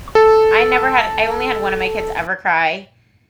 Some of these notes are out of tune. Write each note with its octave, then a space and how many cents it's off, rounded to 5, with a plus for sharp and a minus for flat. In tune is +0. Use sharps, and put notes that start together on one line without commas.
A4 -5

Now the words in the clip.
I never had, I only had one of my kids ever cry